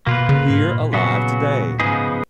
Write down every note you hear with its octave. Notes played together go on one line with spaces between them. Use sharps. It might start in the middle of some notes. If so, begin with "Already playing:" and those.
B2 A#3 F4 B4
C#3
G#2
A#2
C#3 F#3 B3 F#4
G#2 C#3 F3 B3 D#4 G#4